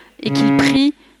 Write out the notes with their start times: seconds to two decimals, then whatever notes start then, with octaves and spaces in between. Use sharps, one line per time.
0.27 C#3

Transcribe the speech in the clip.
et qu'il prie